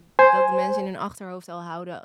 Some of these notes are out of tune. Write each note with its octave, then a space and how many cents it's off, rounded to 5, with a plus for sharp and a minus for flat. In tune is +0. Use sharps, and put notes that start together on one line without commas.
C5 +0 G#5 +0